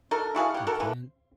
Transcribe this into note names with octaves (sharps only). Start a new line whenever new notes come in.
D4 F#4 A4 A#4
E4 F#4 G#4 F5
G4 F#5
F#4 A4 A#4
D3 E3 A#3